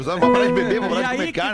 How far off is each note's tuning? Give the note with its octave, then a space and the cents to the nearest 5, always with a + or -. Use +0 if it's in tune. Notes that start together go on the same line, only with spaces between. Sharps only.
B3 -5 B4 +0